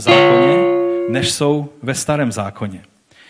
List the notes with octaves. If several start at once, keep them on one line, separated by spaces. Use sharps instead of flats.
F4 C#5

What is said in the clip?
zákoně, než jsou ve Starém zákoně.